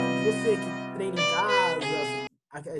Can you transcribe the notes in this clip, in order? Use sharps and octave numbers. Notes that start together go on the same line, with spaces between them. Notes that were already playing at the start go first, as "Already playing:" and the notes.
Already playing: C3 G3 B3 F4 D#5
D5
B4
G#4